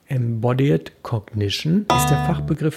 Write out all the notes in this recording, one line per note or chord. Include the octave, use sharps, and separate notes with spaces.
D2 B3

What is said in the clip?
Embodied Cognition ist der Fachbegriff